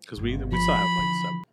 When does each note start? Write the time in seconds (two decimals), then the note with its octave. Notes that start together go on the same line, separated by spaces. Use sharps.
0.17 G1 B2
0.52 F3 B5
0.98 D3 E3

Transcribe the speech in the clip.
Because we we still have like several.